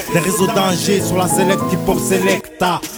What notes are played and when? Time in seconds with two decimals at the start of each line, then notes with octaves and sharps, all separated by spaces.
0.08 E3 B3 B5
0.18 C6
0.28 C6
0.38 D3 G#3 C4 B5
0.69 A2 E3 B3
0.99 A2 E3 A3 C4
1.30 D3 A3 C4 G#5
1.40 A5
1.50 D6
1.60 A2 E3 B3 C6
1.90 B2 G#3 B3
2.21 B2 G#3 B5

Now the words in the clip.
Les réseaux d'Angers sur la select hip hop selecta.